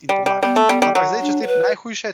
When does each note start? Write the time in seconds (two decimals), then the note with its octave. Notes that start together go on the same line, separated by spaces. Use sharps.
0.09 G3
0.26 G3
0.43 G3 B3
0.56 A3
0.69 G3 B3
0.82 G3
0.95 F#3
1.21 D4
1.43 C5
1.47 B4